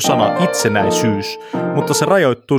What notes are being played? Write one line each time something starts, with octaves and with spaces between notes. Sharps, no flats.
C3 F3 A#3 D4 D#5 G5
D5 F5
C5
A#4 D5
A#4
F3 A#3 D#4 A4
C3 F3 C4 D#4 A#4
A#4
A4